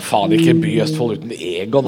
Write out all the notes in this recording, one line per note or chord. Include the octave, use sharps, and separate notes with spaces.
E3
D#3